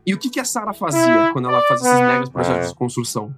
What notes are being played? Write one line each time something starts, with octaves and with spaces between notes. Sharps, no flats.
E4
D5
B3
F2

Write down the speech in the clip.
E o que, que a Sarah fazia quando ela fazia esses megas projetos de construção?